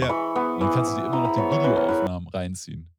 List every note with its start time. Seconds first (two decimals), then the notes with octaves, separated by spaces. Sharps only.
0.02 C#6
0.09 E3 B5
0.36 B3
0.61 E3
0.87 E4
1.13 E3 A#5
1.25 B5
1.38 B3 C#5
1.52 C#5
1.64 E3 B4
1.77 A#4
1.89 E4 B4